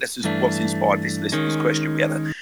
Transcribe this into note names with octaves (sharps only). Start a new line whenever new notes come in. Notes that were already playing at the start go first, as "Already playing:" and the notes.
G2 E3 A3 D4
D#3 G#3 C#4